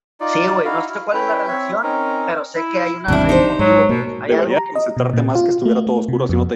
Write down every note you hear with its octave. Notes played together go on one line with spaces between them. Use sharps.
D#4 F4 D5
D#4 E4 F#4 F5
E4
C#4 E4 B4 G5
C4 C#5 E5
C4 C#4 D#4 A#4
E4
G#1 E2 C3 G3 D4 E4
D#4 G4 C5
G#2 F#3
B2 A#3
G4
A#5
D#5
B2
A#2
F4
A3
A3
C3
F2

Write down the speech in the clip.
Sí, güey, no sé cuál es la relación, pero sé que hay, una, hay un motivo, pues. Hay Debería concentrarte más que estuviera todo oscuro, así no te